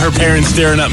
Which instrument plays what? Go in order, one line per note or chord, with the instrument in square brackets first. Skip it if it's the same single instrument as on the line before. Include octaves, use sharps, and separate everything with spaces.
[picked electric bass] E1 B1 E2 D#3